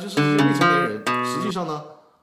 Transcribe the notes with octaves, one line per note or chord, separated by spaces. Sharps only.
D3
C#3
F3
B2